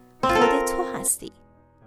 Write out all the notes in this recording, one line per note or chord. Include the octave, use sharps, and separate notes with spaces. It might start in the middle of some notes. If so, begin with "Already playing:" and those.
C4
F4
A4
A#4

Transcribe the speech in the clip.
خود تو هستی.